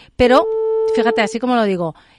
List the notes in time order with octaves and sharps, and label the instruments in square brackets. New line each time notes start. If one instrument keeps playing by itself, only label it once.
[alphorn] A4